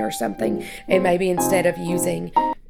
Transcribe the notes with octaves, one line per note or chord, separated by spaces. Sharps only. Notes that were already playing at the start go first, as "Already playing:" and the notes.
Already playing: G5
A#2 F3 G#3 C4
A#2 F3 G#3 C4
C3 F3 C4 D#4 G#5
C3 F3 C4 D#4
C4 D#4 A#5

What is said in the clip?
or something and maybe instead of using